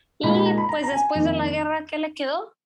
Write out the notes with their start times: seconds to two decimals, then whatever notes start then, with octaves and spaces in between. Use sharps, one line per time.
0.23 A#2 G#3 D#4 B5
0.34 B5
0.46 A#5
0.58 B5
0.69 A#5
0.84 A#5
0.92 G#5
1.15 F2 D#3 A#3 D#4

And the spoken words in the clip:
y pues después de la guerra, ¿qué le quedó?